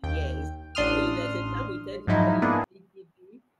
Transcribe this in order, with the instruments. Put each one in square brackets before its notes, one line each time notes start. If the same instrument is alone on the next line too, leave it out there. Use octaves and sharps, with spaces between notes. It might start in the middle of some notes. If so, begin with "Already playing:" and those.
[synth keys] D#2 G5
A1 D4 C6 D#6 F6
G#2 F3 F#3 D#4 E4
A#3 B3 D4 E4 G#4